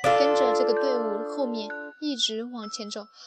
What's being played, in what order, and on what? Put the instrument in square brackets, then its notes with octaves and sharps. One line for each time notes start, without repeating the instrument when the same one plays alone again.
[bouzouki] D4 F4 A4